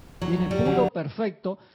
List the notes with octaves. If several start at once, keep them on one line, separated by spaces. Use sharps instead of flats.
D2 F#3
G3
D3 F#3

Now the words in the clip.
viene puro, perfecto,